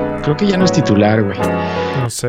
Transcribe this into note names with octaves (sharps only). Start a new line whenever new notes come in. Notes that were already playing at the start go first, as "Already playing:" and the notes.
Already playing: F2 D3 G#3 B3 B4
A2 F#3 B3 C#5
B4
C#5
F#2 F3 G#3 B3
B4